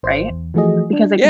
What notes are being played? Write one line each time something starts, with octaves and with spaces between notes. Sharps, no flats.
G#1 C5
E2
E3 F3 A3 F#4 G#4 D#5
D4